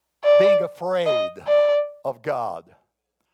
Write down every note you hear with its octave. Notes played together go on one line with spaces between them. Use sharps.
D5
D#5
D5